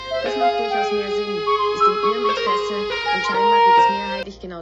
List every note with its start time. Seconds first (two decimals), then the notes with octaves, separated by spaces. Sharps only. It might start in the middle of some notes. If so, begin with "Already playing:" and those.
Already playing: C5
0.11 E5
0.26 G#4
0.40 F5
0.70 G5
1.47 C#6
1.58 C6
1.80 E6
2.03 C#6
2.24 C#6
2.29 C5
2.37 A#4
2.47 G#4 C6
2.90 A#4
3.06 G#5
3.24 C6
3.34 A#4 A#5
3.79 C5